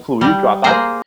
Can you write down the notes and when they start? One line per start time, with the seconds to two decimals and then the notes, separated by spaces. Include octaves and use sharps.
0.21 G3
0.64 A#3 G#4 C5 A#5